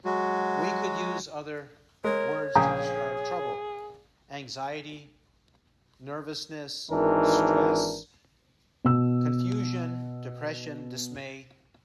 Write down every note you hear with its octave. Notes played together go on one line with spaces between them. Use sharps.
F#3 G#3 F#4
G#3 A#4 C#5
A#1 C#3 G#4 G5 A#5
G#1 D#3 E3 D4 A#4
B2 E6